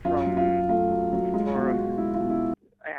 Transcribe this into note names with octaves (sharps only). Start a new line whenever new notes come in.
F#2 F4
F#3
F4
F#3
A3 F4
F#3
F#3
G#3 F4
B2 F#4
F4
B2
G#3 E4
F4
B2
E4